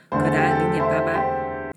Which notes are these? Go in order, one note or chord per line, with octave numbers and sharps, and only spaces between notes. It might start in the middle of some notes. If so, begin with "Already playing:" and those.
E2 D3 A3 C5
A4
G4
A4
C5 E5
G4 C5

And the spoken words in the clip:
可达零点八八。